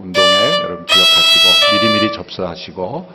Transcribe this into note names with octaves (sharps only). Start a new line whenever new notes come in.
D5
E5
D5